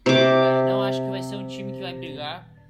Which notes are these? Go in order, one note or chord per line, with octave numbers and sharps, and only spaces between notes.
C3 D6